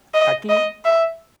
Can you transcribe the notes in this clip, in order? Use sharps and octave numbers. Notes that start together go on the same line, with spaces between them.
D#5
D#5
E5